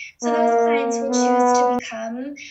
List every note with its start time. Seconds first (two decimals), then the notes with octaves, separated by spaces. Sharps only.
0.23 A#3
1.09 B3